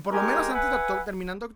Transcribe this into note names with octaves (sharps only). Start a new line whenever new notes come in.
G#3 D#4 G4 A#4 G#5
B4 E5 F#5 G#5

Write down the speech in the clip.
por lo menos antes de octubre, terminando,